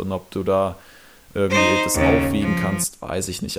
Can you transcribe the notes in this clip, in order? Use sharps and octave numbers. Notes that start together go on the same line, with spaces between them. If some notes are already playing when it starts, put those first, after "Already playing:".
D#4 C5
D#2 C#3
F3